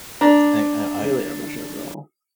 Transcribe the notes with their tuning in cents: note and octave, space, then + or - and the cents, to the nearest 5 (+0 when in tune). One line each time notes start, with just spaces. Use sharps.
D4 +0 A#5 +15